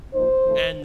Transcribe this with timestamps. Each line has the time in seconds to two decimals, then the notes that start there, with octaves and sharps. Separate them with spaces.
0.14 A#2 F3 A#3 D#4 C5
0.44 F2 D#3 A3